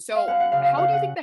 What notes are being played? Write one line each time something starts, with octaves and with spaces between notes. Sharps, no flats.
F5
F#2 F#5
F#5
C#3 F5
F5
C#3 F#5
F#5